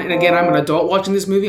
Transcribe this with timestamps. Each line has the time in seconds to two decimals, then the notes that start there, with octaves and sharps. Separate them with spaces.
0.09 C3 F3 C4 F4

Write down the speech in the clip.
And again, I'm an adult watching this movie.